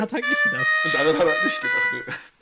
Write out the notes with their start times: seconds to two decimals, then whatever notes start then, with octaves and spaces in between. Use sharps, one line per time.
0.23 D5
0.58 D#5
1.27 D#5
1.63 B4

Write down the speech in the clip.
hat halt nicht gedacht. Daran hat er nicht gedacht, ne.